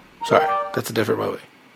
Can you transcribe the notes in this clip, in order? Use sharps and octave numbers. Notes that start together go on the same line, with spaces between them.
A#5
A#4
G5
D5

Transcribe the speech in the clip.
Sorry, that's a different movie.